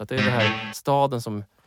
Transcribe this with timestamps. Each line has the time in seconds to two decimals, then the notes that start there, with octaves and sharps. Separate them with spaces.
0.17 G#2
0.40 A2